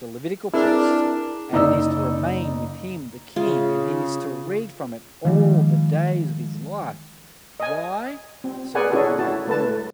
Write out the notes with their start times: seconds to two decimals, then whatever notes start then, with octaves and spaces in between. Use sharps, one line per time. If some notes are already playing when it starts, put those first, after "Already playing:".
0.54 C4 D4 E4 G#4 A#4
1.53 F#1 D#4 D5 D#5 E6
3.36 C#3 F4
5.25 D#3 F3 G#3
7.60 D#5 G#5
8.44 C4
8.75 G#4 A#4 B4 D5 F#5 G#5
8.91 C#4 D4 E4 F#4 G#4 A4
9.19 E4 F#4 A5
9.47 A3 B4 A5